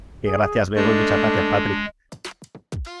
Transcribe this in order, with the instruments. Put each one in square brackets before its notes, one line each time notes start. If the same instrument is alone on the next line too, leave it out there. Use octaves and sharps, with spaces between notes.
[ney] G#4
[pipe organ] G#3 [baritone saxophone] A3 [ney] D4